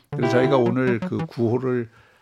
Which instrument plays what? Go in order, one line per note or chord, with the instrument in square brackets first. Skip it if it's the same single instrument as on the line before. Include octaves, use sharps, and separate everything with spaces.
[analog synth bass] D3
[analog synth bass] C#3 [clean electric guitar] E4 G4
[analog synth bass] D3
F#3
G3
F#3
E3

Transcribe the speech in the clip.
그래서 저희가 오늘 그 구호를